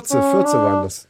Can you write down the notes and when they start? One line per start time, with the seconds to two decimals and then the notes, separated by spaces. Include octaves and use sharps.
0.11 C#4
0.45 D4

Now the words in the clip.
14, 14 waren das.